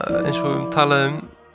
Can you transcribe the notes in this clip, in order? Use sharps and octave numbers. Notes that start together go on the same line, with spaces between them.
F3 E4 D5